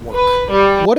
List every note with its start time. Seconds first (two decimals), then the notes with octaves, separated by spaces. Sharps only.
0.13 B4
0.50 G3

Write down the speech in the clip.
work." What